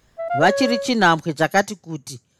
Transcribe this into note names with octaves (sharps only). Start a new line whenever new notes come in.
E5
F5
C#5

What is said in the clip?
Vachiri chinhambwe chakati kuti